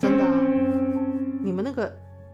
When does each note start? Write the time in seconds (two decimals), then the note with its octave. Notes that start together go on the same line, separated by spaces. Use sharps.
0.03 C4 C#4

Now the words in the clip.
真的啊。你们那个，